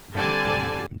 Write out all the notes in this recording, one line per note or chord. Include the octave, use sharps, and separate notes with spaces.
D3 G3 C4 D5 G#5 A5